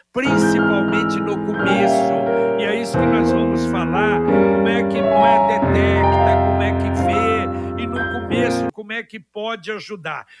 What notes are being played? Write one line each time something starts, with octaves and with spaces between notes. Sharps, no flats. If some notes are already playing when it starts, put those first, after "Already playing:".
G#2 E3 G#3 C4 F6
G6
F6
F6
E6
G6
A#2 G3 A#3 C#4 F6
G5
F5
E5
C#5
A#4
E2 E3 A#3 C5
C5
G#4
G2 G3 C#4 A#4
C#5
E5
G#5
A#5
F2 C3 G3
A#5
G5
F5
E5
G2 F3 C4 F5
E6
G6
A#2 F3 C4